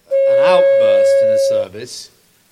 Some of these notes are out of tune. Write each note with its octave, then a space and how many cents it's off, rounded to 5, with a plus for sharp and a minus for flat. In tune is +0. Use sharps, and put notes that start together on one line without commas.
C#5 -20